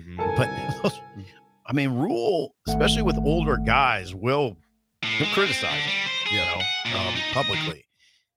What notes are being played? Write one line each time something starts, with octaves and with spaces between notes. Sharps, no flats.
G1 C2 A4 A#4 G#5 A5
G#1 A3 F#5
A2
G#3
C4
D3
G3
C5
G#4
F#5
A#2
D#4
D#5
D#3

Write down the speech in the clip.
but those, I mean, Rhule, especially with older guys, will he'll criticize them Yeah. you know, um, publicly,